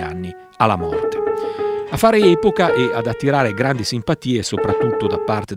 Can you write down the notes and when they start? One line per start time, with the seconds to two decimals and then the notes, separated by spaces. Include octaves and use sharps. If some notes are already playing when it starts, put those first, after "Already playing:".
Already playing: F#4
0.80 G#4
0.92 A4
1.04 A4
1.16 G#4
1.27 A4
1.44 A4
1.59 G#4
2.22 A4
2.68 A#4
4.57 A4
4.69 A4
4.80 A4
4.93 A4
5.05 G#4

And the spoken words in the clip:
anni alla morte. A fare epoca e ad attirare grandi simpatie, soprattutto da parte